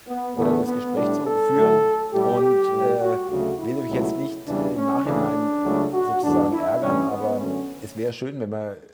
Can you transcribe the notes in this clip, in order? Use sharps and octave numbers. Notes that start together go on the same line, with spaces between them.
B3
E2 D3 A3 B3
B3
A2 G3 D4
A4
A2 F#3 A3
A2 G3 G4
A2 G3
F#4
D2 C#3 F#3 A3 F#4
E4
C#2 B2 F#3 A3
E2 C#3 E3 G3 D4
C#4
D2 C#3 E3 A3 D4
C#2 C#3 F#3 A3
F#4
E2 D3 F#3 D4
E4
G2 E3 G3 C#4
B3
F#2 D3 A3 C#4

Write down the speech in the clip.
oder das Gespräch zu führen und äh, will mich jetzt nicht im Nachhinein sozusagen ärgern, aber es wäre schön, wenn wir